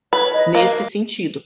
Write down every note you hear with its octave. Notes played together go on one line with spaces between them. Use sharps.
B4 C#5
D#5
A#3 F5